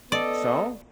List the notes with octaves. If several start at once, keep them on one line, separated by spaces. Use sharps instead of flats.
B3 A4 D5 D#5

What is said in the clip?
So?